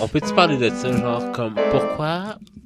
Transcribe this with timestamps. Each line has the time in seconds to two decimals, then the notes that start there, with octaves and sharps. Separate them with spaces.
0.22 G#3 B4
0.66 G3 B3
1.56 G#3 A3 C4 D#4 D5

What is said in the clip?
on peut-tu parler de ça, genre, comme, pourquoi